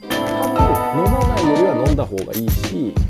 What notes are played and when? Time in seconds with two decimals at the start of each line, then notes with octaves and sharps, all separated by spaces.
0.10 A2 B3 C4 D4 E4 A6 G7
0.56 A4 D#5 A5 E6
1.43 D4 D#4 D5 A#5